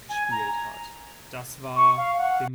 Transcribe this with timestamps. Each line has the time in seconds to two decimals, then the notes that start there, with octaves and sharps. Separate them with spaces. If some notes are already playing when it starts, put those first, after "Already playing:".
0.09 G#5
0.31 A#5
1.76 C#6
1.97 F5
2.18 F#5